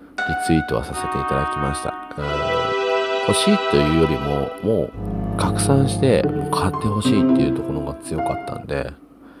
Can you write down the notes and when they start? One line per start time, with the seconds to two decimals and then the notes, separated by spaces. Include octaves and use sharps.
0.18 F#5
0.94 D#4 F#4
2.22 G4 B4 E5
4.95 G#1 F3
6.23 D3
6.73 C6
7.05 C3
7.29 E4
8.18 F5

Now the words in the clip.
リツイートはさせていただきました。うん、欲しいというよりも、もう拡散して、もう買ってほしいっていうところが強かったんで、